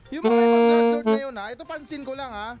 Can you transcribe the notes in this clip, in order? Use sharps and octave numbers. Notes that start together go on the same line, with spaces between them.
A3
A#3
A3